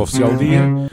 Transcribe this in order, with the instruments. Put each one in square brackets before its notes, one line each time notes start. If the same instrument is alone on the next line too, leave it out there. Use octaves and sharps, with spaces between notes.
[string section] C3
C#3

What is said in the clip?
oficial dia